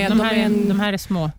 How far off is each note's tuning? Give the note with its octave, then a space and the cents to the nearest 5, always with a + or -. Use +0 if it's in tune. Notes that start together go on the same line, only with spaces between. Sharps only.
A#3 -40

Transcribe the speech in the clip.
är- de, de här är är, en- de här är små.